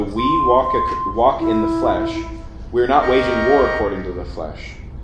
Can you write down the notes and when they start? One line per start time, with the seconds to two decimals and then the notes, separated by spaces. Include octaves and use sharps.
0.18 C6
0.65 C6
1.40 E4
3.01 G4 A#4 D#5 A#5 C#6 F6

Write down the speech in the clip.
we walk, walk in the flesh, we are not waging war according to the flesh.